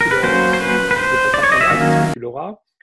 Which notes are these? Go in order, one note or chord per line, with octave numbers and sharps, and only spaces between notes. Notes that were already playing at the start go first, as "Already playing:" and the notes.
A#4
B4
F#3 A#3 C#4 C5
C5
B4
B4
C5
D5
C#5
D#5
E5
D#3 F#3 A#3 C#4 F5